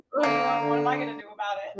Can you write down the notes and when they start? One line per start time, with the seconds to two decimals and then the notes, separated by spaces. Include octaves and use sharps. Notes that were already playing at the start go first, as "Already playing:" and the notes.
0.23 D3 A#3
0.61 D3